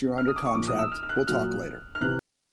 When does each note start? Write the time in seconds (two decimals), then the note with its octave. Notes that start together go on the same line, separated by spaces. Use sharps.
0.18 F6
0.28 D#6
0.36 D6
0.45 C#6
0.55 A#2 F3 D6
0.67 D#6
0.79 E6
0.92 F6
1.03 F6
1.09 F#6
1.27 A#2 F#3 F6
1.95 F6
2.01 C3 E3 F#6